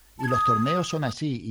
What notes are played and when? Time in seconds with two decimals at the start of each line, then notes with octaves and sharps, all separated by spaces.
0.19 A5
0.24 G#6
0.29 D#6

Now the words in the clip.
Y los torneos son así.